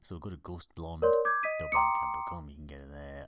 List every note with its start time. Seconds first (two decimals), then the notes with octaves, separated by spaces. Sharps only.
1.02 A#4 C#5 D5 C6
1.25 D6 G6 G#6
1.43 D#5 D#6 B6 D#7
1.72 G5 A#5 C6 D6 D#6 C#7